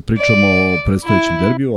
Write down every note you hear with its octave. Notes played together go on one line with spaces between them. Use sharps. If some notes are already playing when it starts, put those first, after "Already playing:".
D5
E4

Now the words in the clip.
pričamo o predstojećem derbiju,